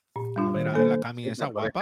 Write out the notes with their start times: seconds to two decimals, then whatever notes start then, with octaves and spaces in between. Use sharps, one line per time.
0.16 A#2
0.36 G3 D4 F4
0.54 D#3
0.74 A#3 D4 A4 C5